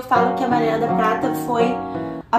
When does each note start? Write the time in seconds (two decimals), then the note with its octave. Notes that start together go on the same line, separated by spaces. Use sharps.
0.15 F#3 A#3 C#4
0.51 D#3
0.87 F#3 A#3 C#4
1.23 D#3
1.59 F#3 A#3 C#4
1.95 E3